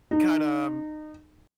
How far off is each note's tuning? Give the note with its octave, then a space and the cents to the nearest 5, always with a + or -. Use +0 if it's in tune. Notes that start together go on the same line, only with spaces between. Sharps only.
D#4 -25